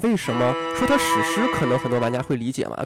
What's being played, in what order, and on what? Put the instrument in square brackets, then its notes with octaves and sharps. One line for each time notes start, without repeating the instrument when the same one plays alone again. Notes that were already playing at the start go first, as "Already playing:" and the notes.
[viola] E3 B5